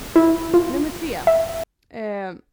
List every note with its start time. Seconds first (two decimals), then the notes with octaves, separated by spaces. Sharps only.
0.16 E4
0.54 F4
1.27 E5